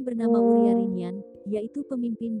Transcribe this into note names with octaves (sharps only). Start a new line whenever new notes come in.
A#3